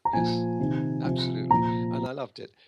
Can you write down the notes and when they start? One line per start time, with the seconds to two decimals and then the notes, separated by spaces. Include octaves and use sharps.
0.05 A#5
0.13 A#2 F3 G#5
0.59 C3 D#3
1.05 C3 F3
1.50 A#2 F3 A#5